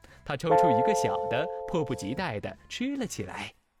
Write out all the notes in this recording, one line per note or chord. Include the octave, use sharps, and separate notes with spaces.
A4 C5 F5 A5